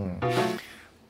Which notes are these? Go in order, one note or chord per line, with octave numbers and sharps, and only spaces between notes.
B2 F4
F#3 A3 F4